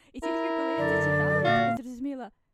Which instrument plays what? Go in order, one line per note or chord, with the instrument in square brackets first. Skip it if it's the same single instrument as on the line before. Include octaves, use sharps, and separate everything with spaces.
[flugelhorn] E4 [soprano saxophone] A#4
[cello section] F#2 D3 A4 [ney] D5
[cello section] A#2 [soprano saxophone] F#4 [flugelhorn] F5